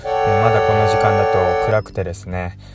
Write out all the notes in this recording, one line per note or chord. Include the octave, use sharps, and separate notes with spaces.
A4 C#5 D5 F#5 G5